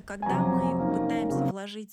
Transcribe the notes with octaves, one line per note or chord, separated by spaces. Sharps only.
G#5
F2 C3 F#3 A#5
D#3 A#3 C#4
C#3 F#3 C4